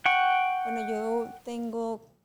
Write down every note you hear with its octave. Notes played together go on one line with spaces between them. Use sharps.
F#5 G5 C#6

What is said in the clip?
Bueno, yo tengo